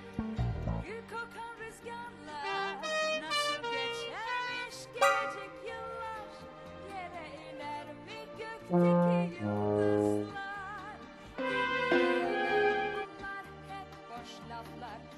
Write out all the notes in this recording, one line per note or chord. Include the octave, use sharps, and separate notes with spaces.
A3
A#1
D#1
A1
G4
D#5
D5
A#4
B4
C#5 G5 D6 D#6 F6 B6
F3
G#2
C4 B4 C5
B3 C4 F4
G#4 G5 G#5